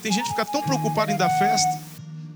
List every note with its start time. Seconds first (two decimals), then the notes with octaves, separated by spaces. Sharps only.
0.10 G#5
0.20 A#5
0.29 G#5
0.46 G#5
0.96 D#5
1.07 F5
1.19 F#5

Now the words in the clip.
tem gente que fica tão preocupada em dar festa,